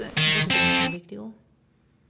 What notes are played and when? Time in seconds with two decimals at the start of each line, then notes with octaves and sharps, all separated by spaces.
0.18 D#3
0.50 C4 A4